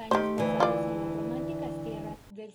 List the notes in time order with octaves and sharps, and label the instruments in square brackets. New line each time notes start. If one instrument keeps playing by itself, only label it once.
[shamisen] D#3 C5 [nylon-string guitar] A3 G4
[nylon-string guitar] D2 E3
[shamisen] F4 D5